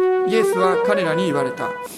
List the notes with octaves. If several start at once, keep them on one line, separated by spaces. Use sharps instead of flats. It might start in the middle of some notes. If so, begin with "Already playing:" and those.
Already playing: F#4
F#4
G4
A#4
G4
A#4
B4
C#5
B4
B4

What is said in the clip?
イエスは彼らに言われた。